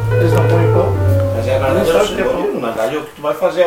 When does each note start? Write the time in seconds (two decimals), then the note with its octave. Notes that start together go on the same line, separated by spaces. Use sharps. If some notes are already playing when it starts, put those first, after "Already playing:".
Already playing: A2 A#4
0.11 B4
0.32 A#4
0.42 B4
0.53 A#4
0.64 A4
0.73 G#2 G4
0.84 G2
0.95 F#2 D4
1.05 G2 C#4
1.21 C4
1.68 D4